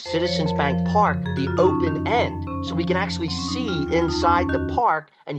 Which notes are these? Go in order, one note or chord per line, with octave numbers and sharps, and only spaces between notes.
F2 C5
C5
F3 C#5
A#4
F2
F3
F#2
C#3
F#2 G#4
F#4
F#2 F4
D#4
F2 C#4
D#3
F2
F2
C3 C#4
F3
F2
F2
F#3 C4
C#4
F#3 D#4
D#2 F4
D#2 F4
F4
F2 D#4
C#4
F2
C#4
D#3 F#4